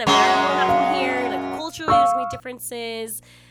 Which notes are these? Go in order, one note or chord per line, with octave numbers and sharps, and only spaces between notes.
F#2 F#3 G#3
F5
F5 C#6 E6